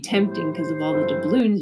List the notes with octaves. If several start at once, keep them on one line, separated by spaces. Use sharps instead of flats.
A2 E3 G3 C4 C5
C5
C5
G2 E3 C4 A4